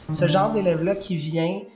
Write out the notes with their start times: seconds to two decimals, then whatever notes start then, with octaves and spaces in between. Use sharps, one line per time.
0.09 D#3
0.18 D3
0.28 D4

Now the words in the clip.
Ce genre d'élève-là qui vient